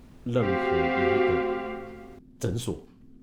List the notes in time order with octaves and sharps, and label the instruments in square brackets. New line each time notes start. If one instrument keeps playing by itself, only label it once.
[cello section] A3 C4 F#4 G4 F5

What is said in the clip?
任何一个诊所，